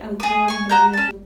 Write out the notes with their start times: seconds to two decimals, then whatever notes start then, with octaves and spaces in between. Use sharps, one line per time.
0.20 G#4 D#6
0.48 G#5 C#6
0.69 F#4 A#5 G6
0.93 C#4 A5